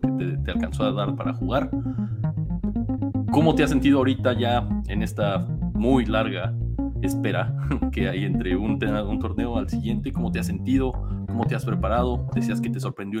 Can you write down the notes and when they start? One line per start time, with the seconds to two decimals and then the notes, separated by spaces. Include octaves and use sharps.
0.03 C#3 C4
0.20 C#3
0.38 C#2
0.55 C#2 A#3
0.73 C#3
0.82 C4
0.90 C#3
1.07 A#2 C#4
1.24 A#2 C4
1.42 A#1 C4
1.59 A#1 C4
1.73 C#4
1.76 A#2
1.85 C4
1.94 A#2 G#3
2.11 G#2
2.24 D#3
2.28 G#2
2.37 D#3
2.45 G#1 F3
2.63 G#1 G#3
2.76 A#3
2.80 G#2
2.89 C4
2.98 G#2 C#4
3.14 G#2 C4
3.28 A#3
3.32 G#2
3.41 A#3
3.49 A#1 C4
3.66 A#1
3.84 G#2
4.01 G#2
4.19 G#2
4.36 G#2
4.53 A#1
4.70 A#1 G#3
4.88 G#2
4.97 F3
5.05 G#2
5.22 A#2 D#3
5.36 F3
5.39 A#2
5.49 D#3
5.57 A#1 F3
5.75 A#1 G#3
5.92 A#2 A#3
6.09 A#2 C4
6.27 A#2
6.44 A#2
6.61 A#1
6.78 A#1 C#4
6.95 A#2
7.04 C#4
7.13 A#2
7.30 C#3
7.48 C#3
7.65 C#2
7.82 C#2 C4
7.99 C#3 A#3
8.17 C#3
8.34 G1 A#3
8.51 F2 C4
8.68 C3 C#4
8.86 G1 C#4
9.03 G1
9.12 C4
9.20 F2
9.38 F1 C#4
9.55 D#2 C4
9.72 C#3 A#3
9.89 F1 G#3
10.07 F1
10.16 F3
10.24 D#2
10.42 G2
10.59 G2
10.76 G1
10.93 G1
11.11 G2
11.28 G2
11.45 C3 D#3
11.63 C3
11.71 F3
11.80 C#2
11.97 C#2 F3
12.14 C3
12.32 C3 A#3
12.50 C3
12.67 C3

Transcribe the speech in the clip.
que te, alcanzó a dar para jugar. ¿Cómo te has sentido ahorita ya en esta muy larga espera que hay entre un, un torneo al siguiente? ¿Cómo te has sentido? ¿Cómo te has preparado? Decías que te sorprendió